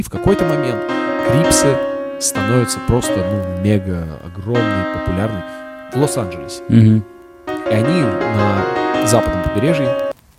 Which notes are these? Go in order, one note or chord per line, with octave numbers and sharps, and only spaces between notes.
F4
D#4
C#4 F4
C4 D#4
C#4
D#4
C#4 F4
C4 D#4
C#4
C4
D#4
C#4
C4 D#4
F#4
C#4 F4
D#4 F#4
C#4 F4
C4 D#4
C#4 F4
F4 G#4
G#4 C5
F#4 A#4
D#4 F#4
C4 D#4
C#4
C#4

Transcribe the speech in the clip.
И в какой-то момент крипсы становятся просто, ну, мега огромной, популярной в Лос-Анджелесе. Мгм. И они на западном побережье,